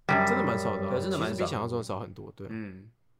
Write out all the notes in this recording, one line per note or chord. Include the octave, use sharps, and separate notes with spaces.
F#2 C3 G3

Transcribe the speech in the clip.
真的蛮少的、啊，对真的蛮少比想象中的少很多。对，嗯